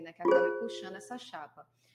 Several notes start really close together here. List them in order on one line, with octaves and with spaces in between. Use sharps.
F4 G#4 C5